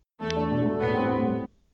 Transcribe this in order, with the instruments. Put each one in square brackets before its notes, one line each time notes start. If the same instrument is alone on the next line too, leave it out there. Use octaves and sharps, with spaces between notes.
[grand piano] E2 [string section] A3 A4
[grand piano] D4
B2
A3
[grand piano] A2 [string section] B3 B4
[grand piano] C4
A2
G3